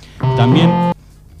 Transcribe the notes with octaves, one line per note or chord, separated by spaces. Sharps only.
C3
F3